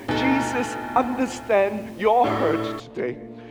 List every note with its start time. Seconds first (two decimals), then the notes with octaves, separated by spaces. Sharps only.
0.08 D2 B2 D#4 A4
2.24 A2 D4 E4